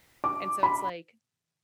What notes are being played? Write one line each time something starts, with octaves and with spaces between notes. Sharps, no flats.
D6
B5